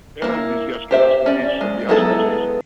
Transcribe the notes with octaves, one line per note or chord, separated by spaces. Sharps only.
A#3 E4
G4 C5 E5
C#4 D5
G#3
F#3 G#3 B3 E4 A4